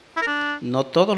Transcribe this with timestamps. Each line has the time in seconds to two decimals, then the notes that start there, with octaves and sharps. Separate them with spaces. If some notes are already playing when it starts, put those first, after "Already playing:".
0.17 E4
0.22 A#4
0.27 D4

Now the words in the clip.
no todos